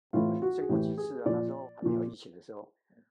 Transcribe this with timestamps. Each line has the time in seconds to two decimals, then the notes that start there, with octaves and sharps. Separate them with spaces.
0.13 A2 E3 F4
0.42 F#4
0.61 G#4
0.69 A2 E3 G4
0.98 G#4
1.26 A#2 F3 D5
1.82 A#2 F3